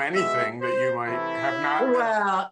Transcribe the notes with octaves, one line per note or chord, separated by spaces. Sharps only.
B2 G#3 E5
C5
C3 E3 A3 E4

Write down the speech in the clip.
anything that you might have not? Well,